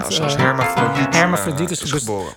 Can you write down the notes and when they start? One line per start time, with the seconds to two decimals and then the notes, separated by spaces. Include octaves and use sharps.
0.22 A3
0.39 C4 E4 G4 A#4 D5 G5
0.61 A#3 F4 A4 F5
0.77 C#3 G#3 A#3 B3
0.95 C3 C#4 F#4 E5
1.12 D4 D#4 F4 C#5